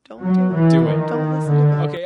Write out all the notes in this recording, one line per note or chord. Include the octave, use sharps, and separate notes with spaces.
F#3
E3
D#3
D3